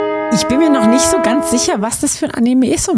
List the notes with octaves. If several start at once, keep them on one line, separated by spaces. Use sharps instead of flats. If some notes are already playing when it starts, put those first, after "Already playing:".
Already playing: D#4 G#4
E4